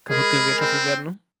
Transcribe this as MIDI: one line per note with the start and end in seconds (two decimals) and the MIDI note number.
0.10 0.82 56
0.10 0.56 68
0.10 0.82 70
0.10 0.82 83
0.59 0.98 60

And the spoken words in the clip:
kaputt gewirtschaftet werden. Ne?